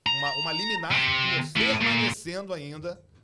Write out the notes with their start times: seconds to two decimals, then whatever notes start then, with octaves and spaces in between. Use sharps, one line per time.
0.06 A#5
0.91 C3
1.56 A2
1.81 A#2